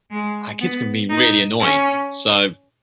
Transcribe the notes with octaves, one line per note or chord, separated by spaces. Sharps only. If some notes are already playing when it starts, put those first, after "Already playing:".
G#3
B3
D#4
C#4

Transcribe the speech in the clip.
our kids can be really annoying. So,